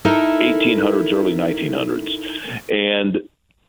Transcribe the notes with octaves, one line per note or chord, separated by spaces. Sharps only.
D#4 E4 A4 A#4